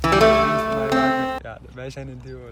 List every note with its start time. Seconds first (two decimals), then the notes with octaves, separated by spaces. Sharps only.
0.04 E3
0.12 G3
0.21 A3
0.92 C4